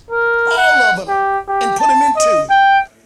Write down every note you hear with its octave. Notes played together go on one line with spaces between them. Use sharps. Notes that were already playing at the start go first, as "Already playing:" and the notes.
A#4
F#5
G4
G4
A5
D#5
G5